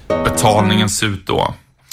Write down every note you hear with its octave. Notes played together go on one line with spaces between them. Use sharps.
E2 C#5 D#5
E2
F#3